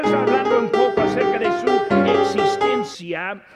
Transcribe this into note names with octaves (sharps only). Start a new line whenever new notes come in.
A#2 G#3 D#4 G#4
G4
G#4
A#4
G4
C2 C3 D#3 G4
G4
F4
G4
G2 G3 C#4 F4
G#4
G4
G4
G#4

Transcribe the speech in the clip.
está hablando un poco acerca de su existencia